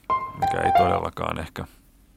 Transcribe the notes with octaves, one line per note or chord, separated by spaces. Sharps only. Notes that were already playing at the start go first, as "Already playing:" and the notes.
C6
G5
G5
F5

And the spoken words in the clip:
mikä ei todellakaan ehkä–